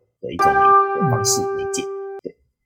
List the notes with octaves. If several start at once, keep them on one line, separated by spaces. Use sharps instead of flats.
G4 G5